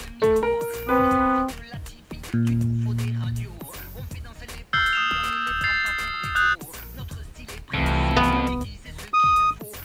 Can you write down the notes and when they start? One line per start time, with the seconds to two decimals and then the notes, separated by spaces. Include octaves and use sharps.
0.22 A3
0.43 A#4
0.89 B3 C4 B4
2.34 A#2
4.73 E6 F6 G6 A6 C7 G7
4.93 D#6 E7 F7
5.64 G6 A6 C7 F7
6.35 D#6 F#6 G6 F7
7.74 C2 F2 E3 A3 C4
8.16 B3
9.14 D#6